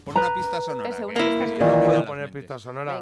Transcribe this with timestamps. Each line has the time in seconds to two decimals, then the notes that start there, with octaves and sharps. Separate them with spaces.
0.16 B4 A#5
1.16 A#3 E4
1.60 A#2 D#3 E3